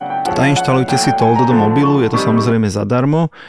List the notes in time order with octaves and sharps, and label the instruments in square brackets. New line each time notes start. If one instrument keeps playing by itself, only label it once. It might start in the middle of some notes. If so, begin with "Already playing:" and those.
Already playing: [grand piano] C#3 F#3 B3 D4 [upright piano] F#5 G5
[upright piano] G5
[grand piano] F3 G#3 C#4 E4 [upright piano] F#5
[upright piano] F5
F#5
F#5
[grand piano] A2 F#3 A#3 [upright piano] G5
[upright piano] G5
G#5
A#5
[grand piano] D3 F3 A3
[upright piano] C#6
[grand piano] C3 D#3 G3 [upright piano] C#6
[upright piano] C#6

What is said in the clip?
Nainštalujte si Toldo do mobilu, je to samozrejme zadarmo,